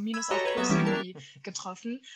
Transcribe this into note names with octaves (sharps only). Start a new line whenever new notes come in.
B5 E6 G#6
F#4 G4 A4 C#5 D#5 A#5
B4 C#5 G#6
F#3 B3 E5 A#6 E7
E3 G3 A#3 C#4 E4 G4
D4 A#4 A5